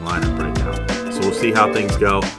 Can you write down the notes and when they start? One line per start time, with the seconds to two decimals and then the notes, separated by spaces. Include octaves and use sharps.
0.16 A#3 E4
0.41 G4
0.66 B4
0.91 A#3
1.15 D4 A4
1.28 A#4
1.40 A#3 B4
1.53 C5
1.66 G4 D5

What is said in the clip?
lineup right now. So we'll see how things go.